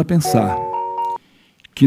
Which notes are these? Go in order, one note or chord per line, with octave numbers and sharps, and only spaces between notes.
F#4 A#4 C#5 F#5
A5
A#5
A#5